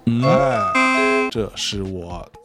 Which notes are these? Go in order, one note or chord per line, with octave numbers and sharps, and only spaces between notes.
C5 E5 C#6
E5 D#6
C4
G#4 E5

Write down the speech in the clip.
嗯。哎，这是我